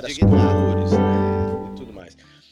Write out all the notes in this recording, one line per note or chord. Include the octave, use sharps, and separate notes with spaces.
G2
F#2 G3 B3 D4 A4
G3 B3 D4 A4